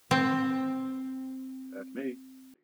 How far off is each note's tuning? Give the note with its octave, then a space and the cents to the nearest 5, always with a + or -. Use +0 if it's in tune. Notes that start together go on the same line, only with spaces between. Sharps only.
C4 +5